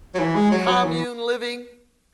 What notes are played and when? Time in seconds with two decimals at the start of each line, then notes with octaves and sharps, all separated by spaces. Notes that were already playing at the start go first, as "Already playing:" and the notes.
0.14 F#3
0.19 E3
0.35 G#3
0.51 F#3
0.67 F#3
0.83 E3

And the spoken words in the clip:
commune living,